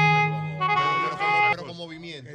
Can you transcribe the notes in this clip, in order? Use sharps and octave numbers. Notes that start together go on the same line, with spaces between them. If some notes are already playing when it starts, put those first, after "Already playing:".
Already playing: D#3 G#4
F#4
G#4
F#4
G#4